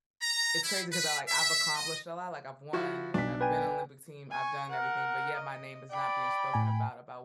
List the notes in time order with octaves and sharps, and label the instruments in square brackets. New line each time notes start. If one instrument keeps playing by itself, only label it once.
[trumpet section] A#5
E4
B4
E5
D#5
[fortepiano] F3 E4 F#4
[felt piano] B1 B6 [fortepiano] D4
[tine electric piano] B4 G5 G#5
[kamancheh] G#5 C#6
[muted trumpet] A#4 [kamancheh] F#5
[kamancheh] D#5
[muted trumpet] D5 [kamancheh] G5 B5
[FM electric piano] A2 G#5